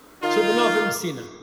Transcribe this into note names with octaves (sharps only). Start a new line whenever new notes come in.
D#3 D#4 F4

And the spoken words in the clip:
sobre a nova medicina.